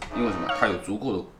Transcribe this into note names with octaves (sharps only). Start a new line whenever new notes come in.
C#3 E3 A3 D#4
C#5 F5